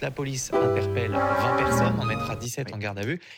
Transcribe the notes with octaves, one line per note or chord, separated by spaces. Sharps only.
G2 E4 G4 B4
G3 C4 C#4
D#2 A#2 G#3
F#1 D#2 C#3 D#6